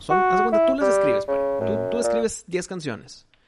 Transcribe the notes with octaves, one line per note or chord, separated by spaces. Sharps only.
F#4
E4
G3
C#3
F#2
A#2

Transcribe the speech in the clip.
Son, haz de cuenta, tú las escribes, Pari. Tú, tú escribes 10 canciones